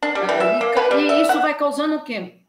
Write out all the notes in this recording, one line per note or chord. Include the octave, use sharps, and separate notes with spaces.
D4
G3
E3
E5
A#3
B4
G3
E5
F#5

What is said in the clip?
Uh, e, e isso vai causando o quê?